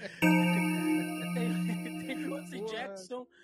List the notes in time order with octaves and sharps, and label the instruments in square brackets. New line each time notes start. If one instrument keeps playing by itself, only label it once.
[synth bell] F3 D#4 C#7 D7 E7 F7